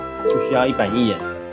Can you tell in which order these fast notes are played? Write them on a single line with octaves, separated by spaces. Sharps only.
A4 B4 C6